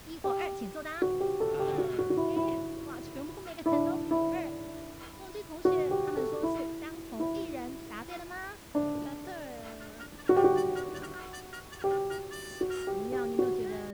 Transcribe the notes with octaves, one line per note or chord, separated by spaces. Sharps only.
G4
F#4
G4
A4
G4
F#4
F#4
F#4
E4
E4
E4
D4
E4
F#4
G4
A4
E4
E4
D4
F#4
G4
F#4
G4
F#4
G4
G4
F#4